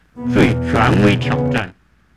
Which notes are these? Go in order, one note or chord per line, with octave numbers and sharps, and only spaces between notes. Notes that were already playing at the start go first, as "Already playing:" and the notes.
E2 B2 B3
E2 C#3 B3